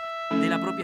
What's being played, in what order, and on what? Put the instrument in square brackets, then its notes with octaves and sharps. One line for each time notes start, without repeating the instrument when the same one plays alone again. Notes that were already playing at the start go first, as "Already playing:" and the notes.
Already playing: [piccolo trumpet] E5
[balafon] F3 A3 C#4 E4 A4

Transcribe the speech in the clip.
de la propia